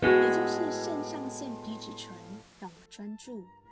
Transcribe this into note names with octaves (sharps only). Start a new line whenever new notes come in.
A2 G#3 B3 F#4